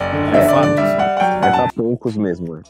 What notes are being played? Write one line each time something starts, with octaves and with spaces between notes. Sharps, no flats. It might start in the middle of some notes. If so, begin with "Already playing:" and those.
Already playing: F#1 D5
D3
D3 E5
D5
D3
D5
G3 E5
G3 F#5
F#5
F#3 G5
F#2 F#5
A5